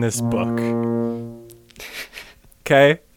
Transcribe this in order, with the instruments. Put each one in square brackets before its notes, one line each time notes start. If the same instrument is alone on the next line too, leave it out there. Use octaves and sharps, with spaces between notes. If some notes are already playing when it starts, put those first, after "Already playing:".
[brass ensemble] A#2